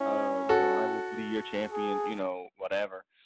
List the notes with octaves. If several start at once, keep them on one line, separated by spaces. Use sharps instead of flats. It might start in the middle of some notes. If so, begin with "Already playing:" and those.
Already playing: C#4 E4
F#4 A4
G#4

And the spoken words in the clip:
Uh, you know, I will be your champion, you know, whatever.